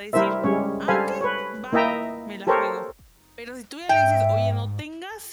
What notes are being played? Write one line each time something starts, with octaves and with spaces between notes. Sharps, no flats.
G3 E4 A#4 C5 E5
G3 G#3 C#4 C#5
G3 A4 C5 F5 G#5 B5
B4 C#5
A#3 E4 D#5 E5 G5 A#5
G4 A4 A#4 C5 C#5
G#2 E5 G5